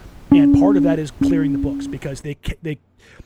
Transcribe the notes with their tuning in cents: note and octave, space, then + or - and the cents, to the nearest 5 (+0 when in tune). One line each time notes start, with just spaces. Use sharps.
C#4 +40
C#4 +10